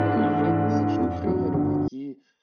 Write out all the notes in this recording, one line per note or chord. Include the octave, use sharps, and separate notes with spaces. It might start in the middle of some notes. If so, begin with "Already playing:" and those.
Already playing: G#2 E3 D4
A3
E3
D4
F2
F#3
G1